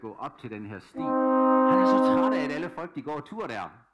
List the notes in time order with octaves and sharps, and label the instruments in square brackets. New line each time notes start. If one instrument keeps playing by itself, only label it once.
[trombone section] C4 D#4